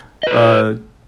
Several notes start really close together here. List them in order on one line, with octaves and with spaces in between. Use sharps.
D#5 B4 A4